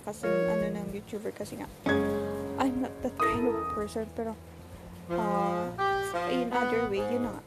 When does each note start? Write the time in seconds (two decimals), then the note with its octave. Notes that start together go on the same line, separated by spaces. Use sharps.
0.23 F3 F4 A#4 C#5
1.86 F#1 G#3 C#4 G#6
3.20 E4 A4 A#4 D#6 A#6
5.10 F3
5.78 G4
6.13 F3
6.51 B3
6.96 G#2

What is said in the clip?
kasing ano ng YouTuber kasi nga I'm not that kind of person pero uh, in other way, yun na,